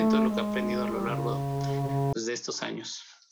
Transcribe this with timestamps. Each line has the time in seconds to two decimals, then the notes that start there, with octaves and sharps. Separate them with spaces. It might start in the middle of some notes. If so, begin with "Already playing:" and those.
Already playing: A3
0.29 G#3
0.92 G3
1.07 C#3
1.87 C#3